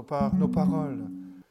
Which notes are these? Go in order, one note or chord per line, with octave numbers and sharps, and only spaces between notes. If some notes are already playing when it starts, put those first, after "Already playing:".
G#3
F#3
B3
F#3
C#4